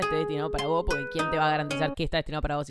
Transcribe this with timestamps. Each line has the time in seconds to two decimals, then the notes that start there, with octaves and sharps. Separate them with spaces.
0.02 G#4
0.58 C6
0.90 B4
1.19 D#4
1.71 C#4